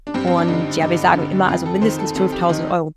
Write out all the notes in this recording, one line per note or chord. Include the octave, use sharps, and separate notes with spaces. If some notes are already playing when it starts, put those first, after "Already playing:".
D4
G2 C4
C4
D4
D3 D#4
G2 D#4
D3
F2 F4
A4
D#3 C5
A4
F2 A4
G4
D#3 D#4